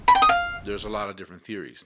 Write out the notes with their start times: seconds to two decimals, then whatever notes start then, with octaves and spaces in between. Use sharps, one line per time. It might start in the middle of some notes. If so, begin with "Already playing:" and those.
0.08 B5
0.15 G5
0.22 D#6
0.29 F5